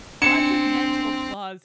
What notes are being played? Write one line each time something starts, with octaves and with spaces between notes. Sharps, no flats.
C4 D4 C#7 E7